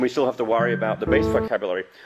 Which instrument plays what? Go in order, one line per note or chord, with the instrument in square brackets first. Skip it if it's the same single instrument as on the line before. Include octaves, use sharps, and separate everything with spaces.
[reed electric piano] C#3 F#3 G6
[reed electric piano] D2 G2 [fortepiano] E3 [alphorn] A3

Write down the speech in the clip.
We still have to worry about the base vocabulary.